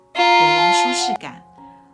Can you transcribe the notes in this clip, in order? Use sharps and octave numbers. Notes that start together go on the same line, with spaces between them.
F4 A#5
A5
F#5